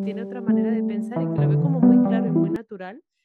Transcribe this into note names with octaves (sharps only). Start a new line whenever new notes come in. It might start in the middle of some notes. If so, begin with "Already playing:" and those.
Already playing: G3
A3
E3
D3
E3
G3 B3
G3
E3
E4